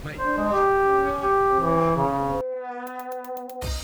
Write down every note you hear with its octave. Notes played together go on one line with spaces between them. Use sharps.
C5
G#3
G4
G4
E3
C#3